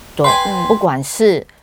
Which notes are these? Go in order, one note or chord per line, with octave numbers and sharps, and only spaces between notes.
B4 G5 G#5 C6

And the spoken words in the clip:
对，嗯、不管是